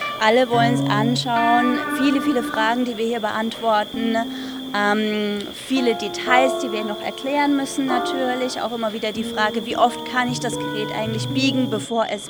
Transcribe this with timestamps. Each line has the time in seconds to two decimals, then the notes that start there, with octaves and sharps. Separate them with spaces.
0.01 D5
0.53 C#3
1.36 D4
3.94 C4
5.76 F4 G#5
6.27 A3 F5
7.88 D4 D#4 F4 G4
9.17 A#3
9.71 D#4
10.28 D3
10.53 B4
11.06 B2
11.30 C#4